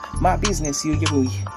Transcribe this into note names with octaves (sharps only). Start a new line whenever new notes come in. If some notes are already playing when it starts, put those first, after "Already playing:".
E1
G2